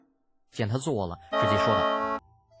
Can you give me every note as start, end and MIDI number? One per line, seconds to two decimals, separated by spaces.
1.32 2.16 57
1.32 2.16 61
1.32 1.97 75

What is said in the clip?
见他坐了，直接说道